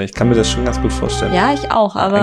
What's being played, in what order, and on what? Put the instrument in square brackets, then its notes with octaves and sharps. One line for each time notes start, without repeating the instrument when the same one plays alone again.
[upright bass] B1 [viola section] G3 C4
[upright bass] B1 [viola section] G#4 G5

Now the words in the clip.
Ich kann mir das schon ganz gut vorstellen. Ja, ich auch, aber.